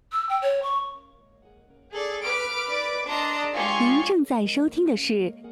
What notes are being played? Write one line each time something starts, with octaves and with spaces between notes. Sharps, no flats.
E6
G5
C#5
C#6
G#4 A4 D5
B4 D6 F6 D7
D5
D4 D#5 A#5 C6
G#3 F4 G4 G#5 C#6